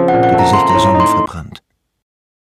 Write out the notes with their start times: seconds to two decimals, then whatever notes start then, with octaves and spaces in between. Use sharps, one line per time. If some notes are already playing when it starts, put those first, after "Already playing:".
Already playing: C#3 F3 C4
0.08 F#5
0.14 A#2
0.23 F#5
0.33 A3
0.39 A#5
0.53 A3 C6
0.70 A#5
0.74 A2
0.84 A#5
0.94 D#4
1.00 C6